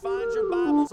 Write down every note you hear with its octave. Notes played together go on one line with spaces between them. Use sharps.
G4
A#4
A4
G4
F4
D4